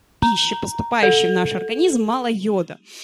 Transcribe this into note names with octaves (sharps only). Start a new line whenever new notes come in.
A#5
A4